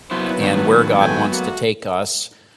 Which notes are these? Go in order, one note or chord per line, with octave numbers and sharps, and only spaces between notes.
F#3 A#3 B3 C#4 E4 B4 C5
A2 D#3
A3 G5 G#5
G3 A3 A#3 F#4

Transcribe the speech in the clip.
and where God wants to take us,